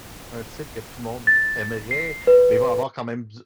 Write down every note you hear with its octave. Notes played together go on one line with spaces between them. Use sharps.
A6
C7
B4